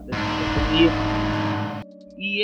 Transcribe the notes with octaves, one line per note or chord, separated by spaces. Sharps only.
G#2 D4